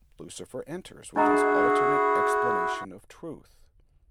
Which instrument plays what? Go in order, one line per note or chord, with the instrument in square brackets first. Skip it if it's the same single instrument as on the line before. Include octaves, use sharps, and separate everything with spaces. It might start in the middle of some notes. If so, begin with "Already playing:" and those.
[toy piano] D4 D#5 A#5 [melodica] E4 F#4 [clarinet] G#4